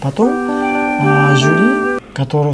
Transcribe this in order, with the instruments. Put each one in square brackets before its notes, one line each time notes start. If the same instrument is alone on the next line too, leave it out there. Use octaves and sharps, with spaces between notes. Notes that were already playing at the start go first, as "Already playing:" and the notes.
[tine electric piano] B3 [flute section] G4
[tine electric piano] D4
[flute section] G5
[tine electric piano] D4
[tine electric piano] A3 [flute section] G4
[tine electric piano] A3 [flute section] G4
[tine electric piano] B3 [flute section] B4